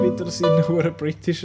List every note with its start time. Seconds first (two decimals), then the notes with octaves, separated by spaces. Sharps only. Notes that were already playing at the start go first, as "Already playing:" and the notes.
Already playing: A2 G#3 B3 B4 D5
0.43 B4 D5